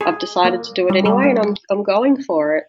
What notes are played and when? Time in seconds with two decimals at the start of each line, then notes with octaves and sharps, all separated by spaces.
0.01 G#4
0.45 A#3
0.90 G3
1.06 G3
1.23 A#3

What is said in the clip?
I've decided to do it anyway, and I'm I'm going for it.